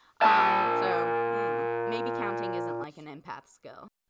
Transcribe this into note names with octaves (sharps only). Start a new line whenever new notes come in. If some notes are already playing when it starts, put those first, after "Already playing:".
A#2 A5